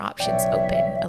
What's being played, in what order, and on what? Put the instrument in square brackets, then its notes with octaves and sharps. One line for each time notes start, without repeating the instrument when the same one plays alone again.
[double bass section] B1 C#3 E3 [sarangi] C#5 [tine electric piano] D5 G5 [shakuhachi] E5